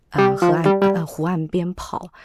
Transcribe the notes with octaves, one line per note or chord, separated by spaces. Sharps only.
G3
F3
G3
G3